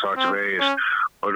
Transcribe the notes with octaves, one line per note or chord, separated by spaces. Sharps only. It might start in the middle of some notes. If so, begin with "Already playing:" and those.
C4
C#4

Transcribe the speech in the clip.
sorts of areas. I'd